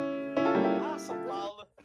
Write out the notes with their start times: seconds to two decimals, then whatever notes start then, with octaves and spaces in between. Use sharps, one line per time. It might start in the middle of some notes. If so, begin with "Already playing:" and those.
Already playing: C#4 E4
0.37 C#4 E4
0.45 F4 A4
0.55 G3 A#3
0.64 E4 G4
1.10 F4 A4